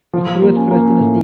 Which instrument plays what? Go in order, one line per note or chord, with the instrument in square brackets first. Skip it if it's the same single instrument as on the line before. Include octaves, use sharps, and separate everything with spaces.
[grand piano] F3
F3
A#3
C#4
A#3
C#4
A2